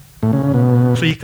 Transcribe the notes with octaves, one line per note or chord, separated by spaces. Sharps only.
A2
C#3
C#3
B2